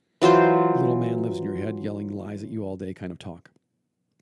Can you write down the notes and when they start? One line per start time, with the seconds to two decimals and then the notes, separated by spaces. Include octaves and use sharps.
0.22 E3 F#3 F4 C5